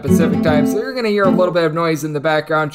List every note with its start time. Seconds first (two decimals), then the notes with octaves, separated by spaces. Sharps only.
0.07 F#3 A3
0.21 G3 B3
0.33 A3 C4
0.47 A3 C4
1.24 A3 C4